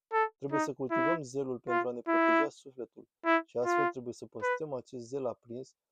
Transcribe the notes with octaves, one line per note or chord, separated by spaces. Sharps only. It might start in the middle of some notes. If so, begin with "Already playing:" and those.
A4
D#4
E4
F4
E4
E4
F4
B4